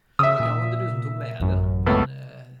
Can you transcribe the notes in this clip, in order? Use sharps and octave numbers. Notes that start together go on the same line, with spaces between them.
C#3 E5 D#6
A#2
A1 F#2
C#2 A3 B3